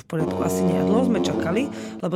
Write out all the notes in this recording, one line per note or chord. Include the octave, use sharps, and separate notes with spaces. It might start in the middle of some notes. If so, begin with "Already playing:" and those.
F2
F#2
F2
F#2
A2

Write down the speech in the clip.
v poriadku, asi nie. A dlho sme čakali, lebo